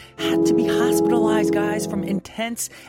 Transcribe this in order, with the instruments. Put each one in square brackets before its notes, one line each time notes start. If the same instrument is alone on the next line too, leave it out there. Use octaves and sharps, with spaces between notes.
[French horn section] F#2 C#3 E3 G#3 E4 G#4
E4 G#4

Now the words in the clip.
had to be hospitalized, guys, from intense